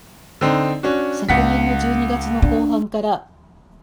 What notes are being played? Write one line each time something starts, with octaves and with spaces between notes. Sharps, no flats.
D3 C4 D#4
C#4 D4 F#4
C#2 C#4 F#5 B6
D4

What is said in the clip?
昨年の12月の後半から